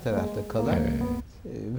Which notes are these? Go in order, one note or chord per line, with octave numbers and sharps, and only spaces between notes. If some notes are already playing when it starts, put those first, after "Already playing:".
A#3
G#3
A#3
B3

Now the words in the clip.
tarafta kalan Evet. e,